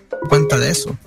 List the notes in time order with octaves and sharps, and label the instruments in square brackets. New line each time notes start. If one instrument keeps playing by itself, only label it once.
[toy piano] C5
F4
G#4